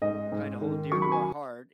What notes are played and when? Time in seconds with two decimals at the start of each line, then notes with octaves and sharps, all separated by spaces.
0.02 G#2 D#5
0.32 G#2
0.61 D#3
0.92 F#3 C#6
1.02 B5
1.12 G#5